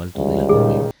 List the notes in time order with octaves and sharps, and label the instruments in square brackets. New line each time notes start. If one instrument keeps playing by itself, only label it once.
[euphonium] C#2 [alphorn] G3
[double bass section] A#2 D#3 [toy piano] G#4